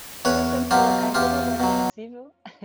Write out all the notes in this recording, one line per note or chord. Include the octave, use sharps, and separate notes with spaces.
E2 B4 C#5
B2 F#3 F4 G4
E2 F4 G4
B2 F#3